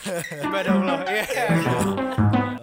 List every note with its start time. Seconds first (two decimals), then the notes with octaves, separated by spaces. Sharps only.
0.24 A#6
0.44 D4
0.68 G3
0.88 C#4
1.06 F#5
1.33 B6
1.49 E3
1.66 B2
1.79 G2
1.97 C4
2.18 G#2
2.33 B3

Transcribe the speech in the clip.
Ibadah Allah. Iya. Jumatan.